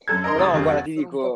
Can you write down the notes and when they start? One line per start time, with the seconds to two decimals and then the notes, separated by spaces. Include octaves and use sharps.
0.08 F#2 A4 G#6
0.24 A#4 D#5 A#5 C6
0.38 C#2 E4 D#6 A6
0.54 F1 D#3 G3 F5 C#6
0.68 F#5